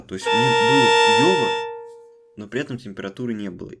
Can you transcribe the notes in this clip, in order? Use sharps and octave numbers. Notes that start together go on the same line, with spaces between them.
A#4 A5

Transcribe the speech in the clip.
То есть мне было хуево, но при этом температуры не было.